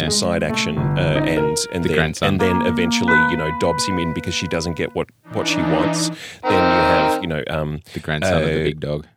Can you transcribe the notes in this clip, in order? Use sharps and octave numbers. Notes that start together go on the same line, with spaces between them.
G#3
A3
G1
D#4
A#4
A#3
B4
E3 D4 D#4
D#3 C4 A#5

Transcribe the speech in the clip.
some side action uh, and and The then grandson. and then eventually you know dobs him in because she doesn't get what what she wants. Then you have you know um The grandson of the Uh, big dog.